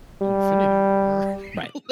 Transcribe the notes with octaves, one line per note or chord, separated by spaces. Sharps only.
G3